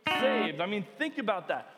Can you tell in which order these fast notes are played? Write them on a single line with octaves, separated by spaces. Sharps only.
D#4 F#4 D4 A3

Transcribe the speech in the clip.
saved. I mean, think about that.